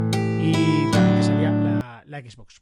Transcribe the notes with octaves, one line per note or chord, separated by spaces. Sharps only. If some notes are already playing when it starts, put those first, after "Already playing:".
Already playing: A2 E3
G4
E4
A2 F#3 D4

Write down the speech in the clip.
y también que salía la, la Xbox.